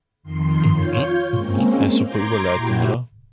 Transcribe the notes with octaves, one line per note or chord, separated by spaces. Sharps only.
F2 D#3 C6
F4 C#5 G6
G#3 A#3 C4 C#4
A#5 C6 D6 G6 G#6
A#2 E4 F#4 G4